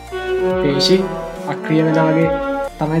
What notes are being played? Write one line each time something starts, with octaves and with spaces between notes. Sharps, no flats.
F#4
F#3
F#3
E3
F#3
A3
C#4
C#4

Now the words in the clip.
පේශි අක්‍රිය වෙලා වගේ තමයි